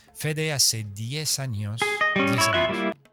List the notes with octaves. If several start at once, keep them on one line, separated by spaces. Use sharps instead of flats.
G#4
D#5
G3 C#4
E4 C#5
E3 B3 F4 E5 F#6
G3 A#3 E4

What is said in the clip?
Fede hace 10 años. 10 años.